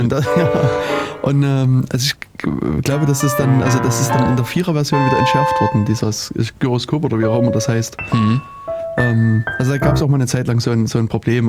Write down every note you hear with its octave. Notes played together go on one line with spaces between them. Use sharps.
D3 B4
F2 D#3 G#3 D4 G#4
C#3
D5
A#2
G3 C4
C4 C#5 A5
C5 A5
C#5
E7
C#6
E5
A6
G6
C2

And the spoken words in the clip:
Und, da, ja. und ähm, also ich glaube, dass es dann, also das ist dann in der Vierer-Version wieder entschärft worden, dieses Gyroskop oder wie auch immer das heißt. Mhm. Ähm, also da gab es auch mal eine Zeit lang so ein, so ein Problem